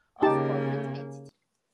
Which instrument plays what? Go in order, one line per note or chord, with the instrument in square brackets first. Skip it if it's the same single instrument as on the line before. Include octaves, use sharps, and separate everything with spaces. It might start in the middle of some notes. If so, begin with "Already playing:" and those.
[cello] C#3 A#3 [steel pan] D#4 G4 A5